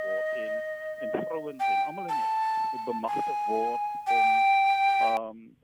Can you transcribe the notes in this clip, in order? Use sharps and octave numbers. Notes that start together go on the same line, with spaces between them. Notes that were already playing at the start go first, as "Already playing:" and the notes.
Already playing: D#5
G5
A5
G#5
G5